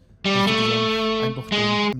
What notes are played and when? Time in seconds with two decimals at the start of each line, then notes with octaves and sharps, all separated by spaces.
0.25 G3
0.47 A3
1.52 G#3